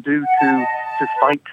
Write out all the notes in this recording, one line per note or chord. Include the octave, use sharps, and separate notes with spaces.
F#5
A5
D#5
A5
B4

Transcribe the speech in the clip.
do to to fight